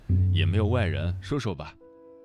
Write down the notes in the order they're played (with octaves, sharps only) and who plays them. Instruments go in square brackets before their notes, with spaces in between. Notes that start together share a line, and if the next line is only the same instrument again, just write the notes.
[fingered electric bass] F#2 B3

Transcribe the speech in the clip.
：“也没有外人，说说吧。”